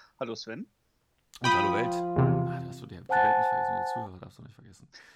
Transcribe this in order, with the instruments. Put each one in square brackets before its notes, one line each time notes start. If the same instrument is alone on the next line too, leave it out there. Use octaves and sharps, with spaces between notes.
[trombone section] F3 F4 [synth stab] G5 B5 D#6
[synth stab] E2 C3
[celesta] C5 F#5 G#5 A5 F#6 A6